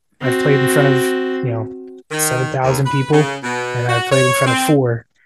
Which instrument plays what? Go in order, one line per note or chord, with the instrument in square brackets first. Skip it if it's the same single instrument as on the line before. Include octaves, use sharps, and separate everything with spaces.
[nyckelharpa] C4 F#4
[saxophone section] D#3
D#2
B4
C#3
B2
F#4
C#5
C4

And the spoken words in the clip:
I've played in front of you know seven thousand people, and I've played in front of four,